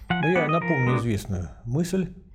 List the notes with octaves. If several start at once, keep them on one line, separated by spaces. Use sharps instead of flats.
F3 F#5
G#5
G#3 B3 D4 F#5
D#5
F3 A#4
G#3 B3 D4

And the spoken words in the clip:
Но я напомню известную мысль,